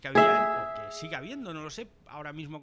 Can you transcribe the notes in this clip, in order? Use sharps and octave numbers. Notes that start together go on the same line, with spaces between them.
G#4 E5